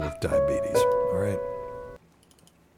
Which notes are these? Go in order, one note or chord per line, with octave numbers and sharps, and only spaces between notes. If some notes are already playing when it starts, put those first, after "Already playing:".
Already playing: E5
C#5
B4